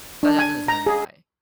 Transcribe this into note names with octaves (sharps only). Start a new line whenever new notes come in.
D4
G#5
A#5
G#4